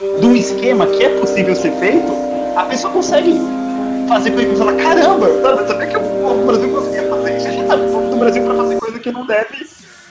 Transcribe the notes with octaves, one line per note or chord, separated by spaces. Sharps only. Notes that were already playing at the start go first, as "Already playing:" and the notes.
Already playing: G3
C4 D#4 A#4
G3
C4 D#4 A#4
D3
F3 C4 D#4
D3
F3 C4 D#4
F3
G#3 C4 F4
F3
G#3 C4 F4
G3
D4 F4 A#4
G3
D4 F4 A#4
A#2
G3 C4 D#4
A#2
G3 C4 D#4
A#2
G3 A#3
A#2
G3 A#3
D#3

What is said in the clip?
de um esquema que é possível ser feito, a pessoa consegue fazer coisa que fala, caramba, sabe? Saber que o povo do Brasil conseguia fazer isso. A gente sabe que o povo do Brasil pra fazer coisa que não deve